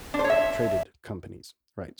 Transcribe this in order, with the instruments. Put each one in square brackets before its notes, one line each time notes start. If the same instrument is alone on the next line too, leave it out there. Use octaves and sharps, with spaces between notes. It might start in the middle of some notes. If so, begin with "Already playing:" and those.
[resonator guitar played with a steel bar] D4
C5
C#5
E5